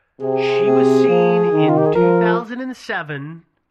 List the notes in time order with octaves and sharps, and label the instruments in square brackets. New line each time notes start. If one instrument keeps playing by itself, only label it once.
[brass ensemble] C3 [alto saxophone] G#4
[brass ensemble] C3
F3
D#3
[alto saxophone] F4
G4
G#4
[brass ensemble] F3 [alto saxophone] A#4